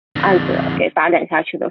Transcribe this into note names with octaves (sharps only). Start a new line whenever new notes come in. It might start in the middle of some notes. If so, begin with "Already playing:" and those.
F2 D3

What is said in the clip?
案子给发展下去的。